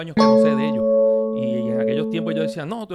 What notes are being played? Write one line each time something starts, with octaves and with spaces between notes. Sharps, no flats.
A3 A4 C#5